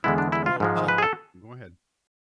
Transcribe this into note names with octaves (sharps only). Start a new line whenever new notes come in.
E2 D3 G#3 B3 E4
D4
E4
F4
G#2 F3 G#3
B4
G#4
A4